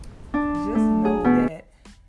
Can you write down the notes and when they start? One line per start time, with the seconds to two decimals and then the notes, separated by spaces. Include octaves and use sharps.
0.34 D4
0.75 A3
1.05 G#4
1.24 B2